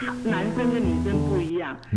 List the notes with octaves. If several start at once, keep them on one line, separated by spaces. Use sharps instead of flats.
B3
E3
B3
E2
D3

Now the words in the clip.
男生跟女生不一样？